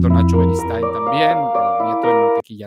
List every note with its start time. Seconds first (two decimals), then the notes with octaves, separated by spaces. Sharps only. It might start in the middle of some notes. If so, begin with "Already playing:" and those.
Already playing: F2
0.10 E4
0.34 A#4
0.59 A#4
0.83 D5
1.06 F5
1.31 F5
1.55 D5
1.80 E4
2.03 A#4